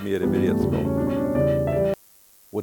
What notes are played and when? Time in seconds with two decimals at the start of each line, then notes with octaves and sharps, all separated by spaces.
0.22 G2 E3 G3 B3
0.35 B3
0.48 A3
0.60 E2 C#3 F#3 G3
0.72 A3
0.85 C#4
0.97 B2 G3 D4
1.07 C#4
1.16 D4
1.25 C#5
1.35 E2 C#3 E3 G3 D5
1.67 E5
1.72 E3 G3 D5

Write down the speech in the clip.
mer i beredskap. Och